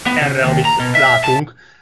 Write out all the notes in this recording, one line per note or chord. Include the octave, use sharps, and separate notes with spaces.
B3
C#3
D#2
A#5
B2
E5
A5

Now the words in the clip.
erre, amit látunk,